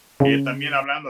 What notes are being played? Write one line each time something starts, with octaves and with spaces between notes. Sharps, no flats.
C#3